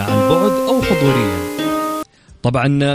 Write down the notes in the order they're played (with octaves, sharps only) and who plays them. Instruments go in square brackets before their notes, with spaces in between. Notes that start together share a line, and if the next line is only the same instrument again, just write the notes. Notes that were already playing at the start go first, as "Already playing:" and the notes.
[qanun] C4
A#4 C5 C6 C#6
D4 G#4 B5
D#4